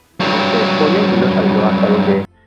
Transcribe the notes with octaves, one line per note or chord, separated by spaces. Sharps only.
G2 F#3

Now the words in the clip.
uno se expone y no sabe lo, hasta dónde